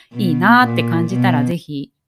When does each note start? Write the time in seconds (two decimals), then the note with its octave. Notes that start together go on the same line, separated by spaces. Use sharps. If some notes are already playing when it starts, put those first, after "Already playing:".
0.13 B2
0.62 A#2
1.11 B2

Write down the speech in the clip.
いいなって感じたらぜひ、